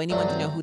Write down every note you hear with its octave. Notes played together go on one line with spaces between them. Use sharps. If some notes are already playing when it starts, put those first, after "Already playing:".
G2 F#3 A3 D4
C4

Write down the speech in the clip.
anyone to know who